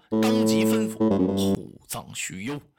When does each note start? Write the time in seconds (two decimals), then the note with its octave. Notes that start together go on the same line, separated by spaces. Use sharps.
0.12 A2
1.00 A2
1.10 G2
1.19 F#2
1.28 G2